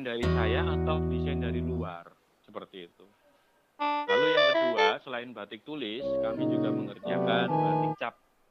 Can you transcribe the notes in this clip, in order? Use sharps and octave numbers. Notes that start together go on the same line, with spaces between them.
E2 F#4 D#5
D4
B4
D5
E4
A4
C2 C#5
A#2 C#3 F#3 D#4
C3 F#3 A3 B3 G4 D5
A#1 D#3 A3 B4 G#5 A5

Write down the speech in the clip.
dari saya atau desain dari luar. Seperti itu. Lalu yang kedua, selain batik tulis, kami juga mengerjakan batik cap